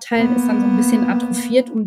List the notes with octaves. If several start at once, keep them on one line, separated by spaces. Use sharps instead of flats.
A#3 B3